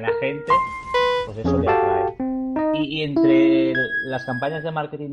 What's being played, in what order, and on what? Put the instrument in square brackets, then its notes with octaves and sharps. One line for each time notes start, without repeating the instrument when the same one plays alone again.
[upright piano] A#4
C6
[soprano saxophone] B4
[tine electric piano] F2 C#4 G#4
F#4 G4 A4 F5 G5 A5
C4
D#4 D#5
[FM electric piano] E4
G#6